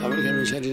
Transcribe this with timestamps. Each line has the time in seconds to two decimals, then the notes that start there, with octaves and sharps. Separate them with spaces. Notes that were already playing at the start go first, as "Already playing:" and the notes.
Already playing: D#3 G#3
0.12 G#6